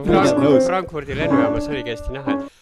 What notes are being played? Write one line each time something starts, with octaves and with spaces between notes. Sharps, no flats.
F4
C#4
D4
C#4
C4
D4
C#4
D4
C#4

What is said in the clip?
ma ei tea. nõus. Frankfurdi lennujaamas oligi hästi näha, et